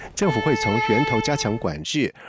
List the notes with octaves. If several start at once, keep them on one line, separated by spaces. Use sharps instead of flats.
A4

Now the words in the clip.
政府会从源头加强管制，